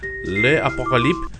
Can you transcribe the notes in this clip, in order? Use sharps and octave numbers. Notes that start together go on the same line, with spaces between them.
G4 A#6
G4
E4 C7
G4
E4 F6
E4 D6
E4 C6